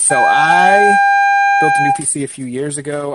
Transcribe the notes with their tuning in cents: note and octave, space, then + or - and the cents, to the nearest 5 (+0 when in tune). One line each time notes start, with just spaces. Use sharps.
G5 +35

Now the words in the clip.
So I built a new PC a few years ago.